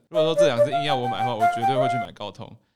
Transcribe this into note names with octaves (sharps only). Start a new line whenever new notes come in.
D#5
D5
D5
F5
G5
G5
G5
F5
G5
D#5
F5